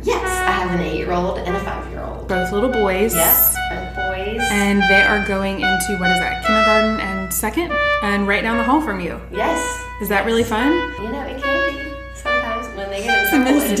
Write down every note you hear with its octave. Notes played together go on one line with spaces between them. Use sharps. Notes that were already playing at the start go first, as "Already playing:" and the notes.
F#4
G4
F#5
F#5
E5
F#5
F#5
G5
G5
F#5
F#5
E5
D5
C#5
B4
B4
C#5
D5
G5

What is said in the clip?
yes, I have an eight-year-old and a five-year-old. Both little boys. Yes, both boys. And they are going into what is that, kindergarten and second? And right down the hall from you. yes. Is that really fun? You know, it can be sometimes when they get in It's the most it is